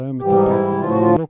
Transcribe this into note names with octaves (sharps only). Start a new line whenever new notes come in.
G#2 E3 G3 G4
D#4
E4
E4
A2 F3 F4
F#4
F4